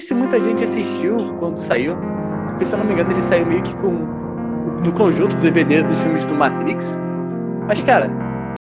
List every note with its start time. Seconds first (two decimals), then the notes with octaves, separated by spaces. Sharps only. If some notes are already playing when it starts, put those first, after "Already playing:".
0.11 G3
0.26 F4
0.40 C4
0.55 G#2
0.70 G3
0.85 F4
1.00 C4
1.14 G#2
1.29 F2
1.43 G#3
1.59 D#3
1.73 G1
1.88 F2
2.02 G#3
2.17 D#3
2.32 G1
2.46 A#2
2.61 C4
2.76 G3
2.90 C2
3.05 A#2
3.20 C4
3.34 G3
3.49 C2
3.64 F2
3.79 A#3
3.94 D#3
4.09 G1
4.23 F2
4.38 A#3
4.52 D#3
4.67 G1
4.82 F3
4.97 C3
5.11 G#3
5.26 C3
5.41 F3
5.56 C3
5.70 G#3
5.84 C3
5.99 C4
6.14 G4
6.28 D#4
6.43 F3
6.58 C4
6.72 G4
6.88 D#4
7.02 F3
7.17 C3
7.32 A#3
7.47 G3
7.61 C2
7.76 C3
7.91 A#3
8.05 G3
8.20 C2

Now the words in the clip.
se muita gente assistiu quando saiu, porque se eu não me engano ele saiu meio que com no conjunto do DVD dos filmes do Matrix. Mas cara,